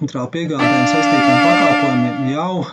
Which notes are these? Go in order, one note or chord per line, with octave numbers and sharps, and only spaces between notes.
D4 F5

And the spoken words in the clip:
materiāla piegādēm saistītiem pakalpojumiem jau,